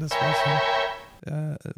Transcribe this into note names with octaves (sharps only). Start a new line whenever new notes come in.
A#4 C#5 E5 G5 G#5 B5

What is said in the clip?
Das war schon äh,